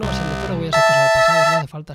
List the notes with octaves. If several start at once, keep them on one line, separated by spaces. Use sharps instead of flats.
C2
E5 A5